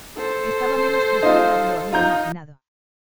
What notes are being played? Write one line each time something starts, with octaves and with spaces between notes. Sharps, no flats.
A4 C5
D#4 F4
D#4 F4 A#5 G6